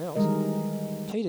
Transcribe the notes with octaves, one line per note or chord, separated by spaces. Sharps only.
D#3 E3 G3 G#3 A#4 D#5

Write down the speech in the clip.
else. Peter,